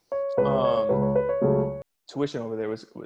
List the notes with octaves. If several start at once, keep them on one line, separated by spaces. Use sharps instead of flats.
C#5
C#2 C#3 G#3 B4
C#5
C#5
C#5
C#2 C#3 G#3 B4
C#5
B4
C#5
C#2 C#3 F#3 A3